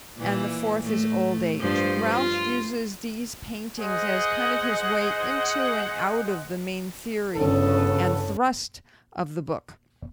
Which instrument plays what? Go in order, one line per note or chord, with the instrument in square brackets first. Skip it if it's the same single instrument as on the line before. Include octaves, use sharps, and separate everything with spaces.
[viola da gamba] A#2 E3
A2 A3
G2 F3 C5
F4
[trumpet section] G#4 C5 D#5 F#5
[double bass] G1 C#4 [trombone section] C#3 B3 A4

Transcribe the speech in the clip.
and the fourth is old age. Rauch uses these paintings as kind of his way into and out of the main theory and thrust of the book.